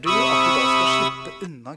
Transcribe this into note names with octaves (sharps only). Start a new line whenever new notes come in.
C3 B5 C#6 D#6 E6